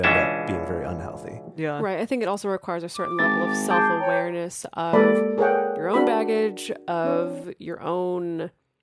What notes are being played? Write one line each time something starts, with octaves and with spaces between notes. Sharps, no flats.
C#2 B2 E3 C#4 D4 E5
D6
G#1 A6
G#4 A5 D6 G6
C#5 G5 A#5
G#3 A#3 G4 A4 D5 B5
G#4 A#4 B4 C#5 F#5 G5
D4 F#4 G#4 A#4 B5
C4 D4 C#5